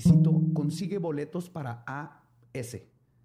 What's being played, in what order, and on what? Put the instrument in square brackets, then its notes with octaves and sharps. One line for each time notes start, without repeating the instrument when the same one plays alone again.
[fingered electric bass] D#3 F3